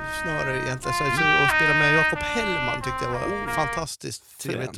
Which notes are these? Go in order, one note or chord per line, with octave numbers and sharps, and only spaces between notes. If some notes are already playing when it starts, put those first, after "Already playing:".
Already playing: D#4
F4
G4
D#4
D4
C4
A#3
A#3